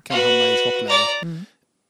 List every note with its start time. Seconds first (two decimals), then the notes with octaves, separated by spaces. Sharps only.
0.10 F#4 B4
0.87 D5 A#5